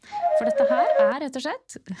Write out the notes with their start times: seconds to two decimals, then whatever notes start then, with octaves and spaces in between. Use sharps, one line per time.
0.12 G#5
0.21 F5
0.30 D#5
0.42 D#5
0.55 C#5
0.68 D#5
0.76 F5
0.86 D#5
0.94 C#5